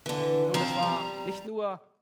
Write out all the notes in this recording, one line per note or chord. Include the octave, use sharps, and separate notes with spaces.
D3 E3
F3 C4 A#5
G3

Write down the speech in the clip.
Nun, das war nicht nur